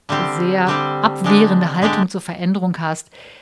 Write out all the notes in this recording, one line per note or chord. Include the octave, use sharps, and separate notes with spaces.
D3 G3 C4 G4
D3 G3 C4 G4
D3 G#3 D4 G4
D3 G#3 D4 G4